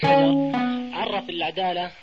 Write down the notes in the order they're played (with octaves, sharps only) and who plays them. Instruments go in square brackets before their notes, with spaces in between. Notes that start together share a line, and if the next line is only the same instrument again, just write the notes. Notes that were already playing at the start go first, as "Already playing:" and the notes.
[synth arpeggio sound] D#3 C#4
B3